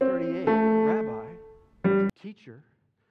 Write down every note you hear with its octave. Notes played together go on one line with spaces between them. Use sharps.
C4
A3
G3